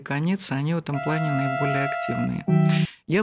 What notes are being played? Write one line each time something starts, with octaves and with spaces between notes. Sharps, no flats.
E5 F5
D#3 F#3 E5 G5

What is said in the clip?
конец, они в этом плане наиболее активные. Я